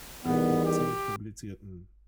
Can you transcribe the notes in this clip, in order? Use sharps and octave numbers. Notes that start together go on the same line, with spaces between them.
E2 D#3 G3 B3
G4